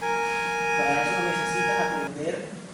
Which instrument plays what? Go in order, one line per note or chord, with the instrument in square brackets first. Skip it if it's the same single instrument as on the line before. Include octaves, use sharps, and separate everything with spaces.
[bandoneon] A#4 G#5